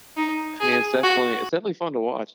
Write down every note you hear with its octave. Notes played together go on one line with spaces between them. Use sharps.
D#4
G#4
F#4